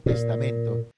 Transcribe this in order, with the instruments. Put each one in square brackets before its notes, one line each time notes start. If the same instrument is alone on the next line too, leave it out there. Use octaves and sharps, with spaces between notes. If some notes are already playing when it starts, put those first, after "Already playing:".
[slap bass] A#2